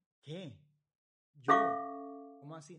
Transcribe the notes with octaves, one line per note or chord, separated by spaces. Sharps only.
C#4 A4 E5 F5 C#6 D6